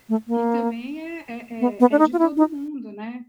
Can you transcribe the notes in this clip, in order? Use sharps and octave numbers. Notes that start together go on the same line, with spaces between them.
A3
A#3
B3
B3
D4
D#4
F4
E4
D#4